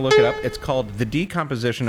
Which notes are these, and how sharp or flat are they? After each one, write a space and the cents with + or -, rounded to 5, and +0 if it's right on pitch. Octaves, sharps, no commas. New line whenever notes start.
A4 -45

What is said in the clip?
look it up, it's called "The Decomposition